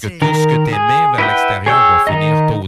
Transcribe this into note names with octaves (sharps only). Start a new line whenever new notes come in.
D#3 A#4
G#4
E4 B4 D#5 F#5 G5
G#4 C#5 G5 E6
D#3 D#4 D#5